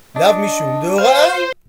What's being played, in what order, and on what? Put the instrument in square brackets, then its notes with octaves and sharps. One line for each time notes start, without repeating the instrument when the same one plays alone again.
[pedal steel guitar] D4 [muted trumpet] D#5
[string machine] C5 [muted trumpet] F5 [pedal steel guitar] F6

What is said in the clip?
לאו משום דהוראה היא.